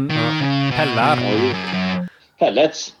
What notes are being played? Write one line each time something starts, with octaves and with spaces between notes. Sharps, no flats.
D#3
C#3
B2
B2
G#2
F#2
F#2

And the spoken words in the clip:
Ja. Pellar. ja. Pellets.